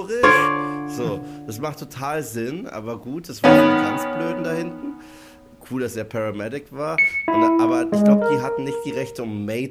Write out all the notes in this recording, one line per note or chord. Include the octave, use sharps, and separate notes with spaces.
D3 F4 C#5 D5
D#3 B3 C#4
C#7
E4
G#3
A#4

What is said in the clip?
Risch. So, das macht total Sinn, aber gut, das war für die ganz Blöden da hinten cool, dass er Paramedic war. Und, aber ich glaube, die hatten nicht die Rechte, um May